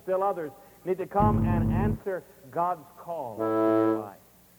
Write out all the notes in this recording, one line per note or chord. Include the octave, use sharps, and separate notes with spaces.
G1 A2
A2 E4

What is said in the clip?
Still others need to come and answer God's call to your life.